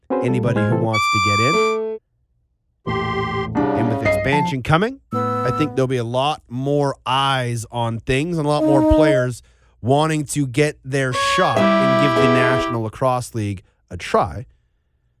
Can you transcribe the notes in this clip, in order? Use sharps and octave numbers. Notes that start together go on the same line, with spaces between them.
C4 C#4 F#4 G#4 B4 C5
G3 F4 A4
C#2 C3 B4
G#3 C5 F6 G#6
C3 E3 C4 A4
D6
A3
A#1 E2 A2 G4 C6
C2 C#3 D4
B1 G2 D#5 C7
F3 A5
A2 B3 E6
D#4 D#5
C#5
G3 E4 G4 E5
B3 G#4 E5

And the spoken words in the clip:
anybody who wants to get in. And with expansion coming, I think there'll be a lot more eyes on things and a lot more players wanting to get their shot and give the National Lacrosse League a try.